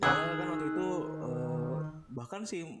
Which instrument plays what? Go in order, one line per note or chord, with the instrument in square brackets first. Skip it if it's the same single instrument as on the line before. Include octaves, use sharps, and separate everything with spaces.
[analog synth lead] D#3 [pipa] G#4 [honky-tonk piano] E6 F#6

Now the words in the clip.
Padahal kan waktu itu eh, bahkan si